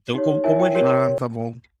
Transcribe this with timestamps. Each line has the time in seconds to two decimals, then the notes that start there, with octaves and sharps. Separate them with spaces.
0.14 D#4 G4 C#5
0.44 E4 A#4 C#5 E5 G#5
0.60 G5
0.75 G4 A#4 C#5